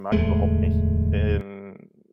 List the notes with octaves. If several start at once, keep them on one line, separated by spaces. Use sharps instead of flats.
D1 E2 G#3 A3